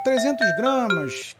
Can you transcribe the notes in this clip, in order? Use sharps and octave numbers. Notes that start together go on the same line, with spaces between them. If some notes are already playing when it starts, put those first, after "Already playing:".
Already playing: G5
E5
E5 G6
C5 E6
G4 F6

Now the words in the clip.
300 gramas,